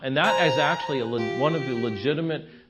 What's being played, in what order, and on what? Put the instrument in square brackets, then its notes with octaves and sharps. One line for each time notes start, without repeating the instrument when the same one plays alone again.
[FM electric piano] C5 G#5 F#6 [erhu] A#5
[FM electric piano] F4 [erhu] G4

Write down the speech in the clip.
and that is actually a, one of the legitimate